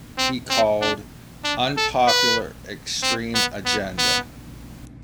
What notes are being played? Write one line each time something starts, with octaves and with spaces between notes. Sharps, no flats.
C4
C4
D4
D4
A4
B4
C4
B3
B3
B3